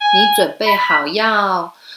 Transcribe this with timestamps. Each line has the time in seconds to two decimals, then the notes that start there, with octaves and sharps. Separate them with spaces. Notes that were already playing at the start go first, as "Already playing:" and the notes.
Already playing: G#5
0.66 B5
0.77 B5
0.87 B5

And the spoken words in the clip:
你准备好要